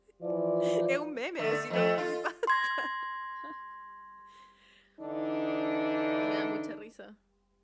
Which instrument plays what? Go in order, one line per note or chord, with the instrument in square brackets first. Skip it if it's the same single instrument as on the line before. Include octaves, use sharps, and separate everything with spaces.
[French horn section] E3 F3 F4 D5
[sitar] D3 A3
F2 A3
F4
[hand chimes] C6 G#6 A#6
[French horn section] D3 E3 D4 D#4